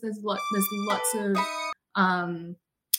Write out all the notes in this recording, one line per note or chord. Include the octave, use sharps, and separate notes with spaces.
D6
A4 B4
D#4 E5 B5 D#6 C#7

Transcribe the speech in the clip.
There's lot, there's lots of um,